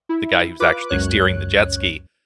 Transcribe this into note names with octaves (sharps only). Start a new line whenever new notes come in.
E4
F4 B4 D6
C#2 F#2 C#5 F#6